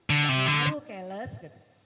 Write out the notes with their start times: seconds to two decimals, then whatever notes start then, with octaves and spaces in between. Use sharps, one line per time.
0.10 D3
0.29 C3
0.46 D3